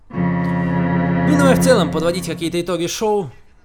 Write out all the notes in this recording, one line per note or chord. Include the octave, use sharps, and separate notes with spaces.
F2 C#3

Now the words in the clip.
Ну и давай в целом подводить какие-то итоги шоу.